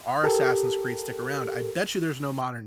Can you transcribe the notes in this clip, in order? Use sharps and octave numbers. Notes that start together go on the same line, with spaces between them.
G4 A4 A#4